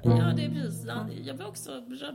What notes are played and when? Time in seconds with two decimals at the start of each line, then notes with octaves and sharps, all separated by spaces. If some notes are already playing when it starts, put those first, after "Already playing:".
0.04 A#2 E3 A#3